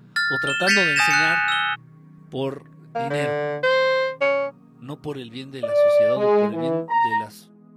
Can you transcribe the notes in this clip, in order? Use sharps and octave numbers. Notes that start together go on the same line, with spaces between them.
F6 A6
E7 G7
G6 A6 B6 C#7 D#7 F7
G#5 D#6 G6 G#6 A#6 E7
F#6 C#7
E6 G7
A#3
D3
C5
C#4
D5
G#3
E3
A#5